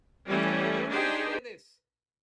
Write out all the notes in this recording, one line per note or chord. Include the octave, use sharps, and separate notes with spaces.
E3 G3 A3 C#4
D4 D#4 G4 G#4 C5 G5